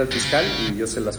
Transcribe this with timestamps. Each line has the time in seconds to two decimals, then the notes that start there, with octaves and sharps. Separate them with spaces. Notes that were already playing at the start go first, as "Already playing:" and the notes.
0.12 G2
0.23 C#3
0.34 C#3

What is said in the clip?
al fiscal y yo se las